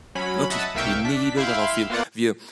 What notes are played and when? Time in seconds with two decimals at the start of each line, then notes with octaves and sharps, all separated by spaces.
0.15 F#3 C#4 B5
0.50 D#5 E5 F#5 A5 B5
0.75 C2 A#3 E5 F5 G5 C#6
1.05 D4 B6
1.37 E4 E5 F5 G5 B5 C6
1.90 A#3 B3 F4 D5 F#5